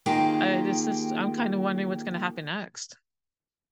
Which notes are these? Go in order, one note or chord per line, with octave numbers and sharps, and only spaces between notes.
D#3 A#3 F4 G4 G#4